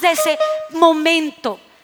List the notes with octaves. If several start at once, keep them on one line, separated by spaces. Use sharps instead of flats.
D#5
D#5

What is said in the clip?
de ese momento